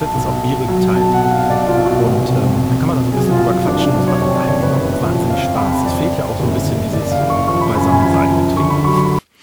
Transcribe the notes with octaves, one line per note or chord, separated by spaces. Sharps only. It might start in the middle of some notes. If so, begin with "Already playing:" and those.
Already playing: B1 A5
B1
B1
F#3
B2 A5
F#5
B1
F5
B1 D5
F4
B1
F#4
F1
F2
F2
F1
F#3 G#4
F4
F#3
F1 D4
D4
F#3
C#5
F2 C#5
D5
F#1 C#5
B4
F#1
F3
F2 F5
F2 B5
F2 D5
F2
F#1
F#1
F#1 D5
F5
F#1
C#6
F3 C#6
B5
F#2 B5
G#5
F3 B5
F3
D3 C#6
B5
F#3 C#6
B5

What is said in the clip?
letztens auch Biere geteilt. Und ähm, dann kann man da so ein bisschen drüber quatschen. Das macht halt immer auch wahnsinnig Spaß. Es fehlt ja auch so ein bisschen dieses Beisammensein und Trinken.